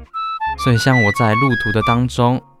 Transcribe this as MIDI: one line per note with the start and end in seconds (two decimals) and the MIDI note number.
0.14 0.37 88
0.40 0.53 81
0.59 0.70 86
0.75 0.91 90
0.91 1.14 95
1.15 1.27 85
1.31 1.47 85
1.50 1.73 92
1.81 1.93 86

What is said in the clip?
所以像我在路途的当中，